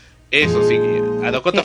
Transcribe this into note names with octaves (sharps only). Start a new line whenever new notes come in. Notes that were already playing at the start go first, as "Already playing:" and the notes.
A#2 F3 G#3 D#4